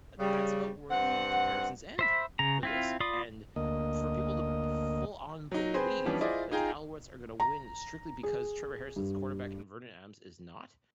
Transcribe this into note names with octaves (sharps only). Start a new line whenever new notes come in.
C#3 G3
G2 C4 F#5
C5 E5 B5
C#3 A#5
C4 E4 F4
F4 D5 B5 C6 D#6
D2 A#3 D#5
F#3 D#4
C4 G#4 B4 C5
E3 F3 G3 B3 C#4 D4
E4 F4 G#4 C5 D5 D#5
D#4 F4 G#4 G5 A#5
A#5
G#4
G2